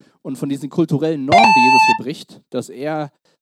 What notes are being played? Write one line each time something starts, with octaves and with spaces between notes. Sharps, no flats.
F5
G5
A5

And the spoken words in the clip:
und von diesen kulturellen Normen, die Jesus hier bricht, dass er